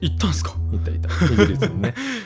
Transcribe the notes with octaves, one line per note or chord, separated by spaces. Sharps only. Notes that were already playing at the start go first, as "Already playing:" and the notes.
Already playing: E2
E2
C#3
B2
A2
G2